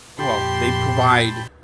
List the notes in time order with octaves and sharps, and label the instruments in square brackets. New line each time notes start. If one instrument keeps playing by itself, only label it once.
[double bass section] F2 A#2 [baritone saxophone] G4 [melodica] G5 A5 B5 [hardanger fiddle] C6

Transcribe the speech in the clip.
well, they provide